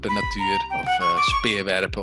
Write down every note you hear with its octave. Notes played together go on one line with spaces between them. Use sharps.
B5
A#5
G5
F#5
C#6
D6
C#6